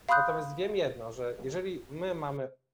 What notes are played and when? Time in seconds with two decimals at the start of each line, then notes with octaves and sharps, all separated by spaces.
0.09 F5 B5 C6 D#6 F#6 G6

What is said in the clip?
Natomiast wiem jedno, że jeżeli my mamy